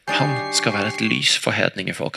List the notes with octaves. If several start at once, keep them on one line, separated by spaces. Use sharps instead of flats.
F#3 D4 D#4 G4 G#5 C#6 G6 C7